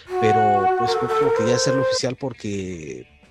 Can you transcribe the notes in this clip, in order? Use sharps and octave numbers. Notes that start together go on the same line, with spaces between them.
F#4
A#4
A4
A4
A#4
C5